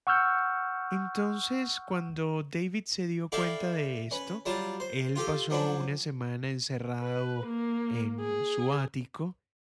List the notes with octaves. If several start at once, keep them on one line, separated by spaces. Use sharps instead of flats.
F#5 C#6 E6 F6 G6
E4 A4 D5 E5 F5 G5
C#4 B4
F#3 G3 F4 A5
C5
F4 G4 A4
F3 F#3 C#4 D4
B4
A#3
G#4